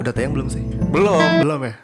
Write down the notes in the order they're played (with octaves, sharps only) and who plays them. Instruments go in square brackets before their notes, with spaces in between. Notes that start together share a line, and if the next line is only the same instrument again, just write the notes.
[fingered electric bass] B1 A2
F3 G3 A3
[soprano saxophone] E4